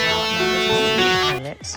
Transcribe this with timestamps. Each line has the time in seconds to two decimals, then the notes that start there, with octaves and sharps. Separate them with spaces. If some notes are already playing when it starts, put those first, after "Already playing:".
Already playing: A3 B4
0.11 A4
0.40 F#4
0.69 A4
0.98 F#3 F#4
1.23 D3